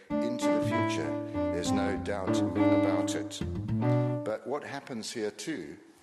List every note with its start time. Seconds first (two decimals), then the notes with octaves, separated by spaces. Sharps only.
0.10 A3 D4
0.41 G#3 D4
0.51 F3
0.62 A2
0.70 G#2 E4
0.78 A2
1.03 D4
1.34 F2 D4
1.65 G#2 C4
1.71 F2
1.75 E2
1.86 F2
1.96 F2
2.27 A2 D4
2.37 G#2
2.46 F2
2.55 G#2 D4
3.41 F2
3.55 G#2
3.68 A2
3.82 B2 D4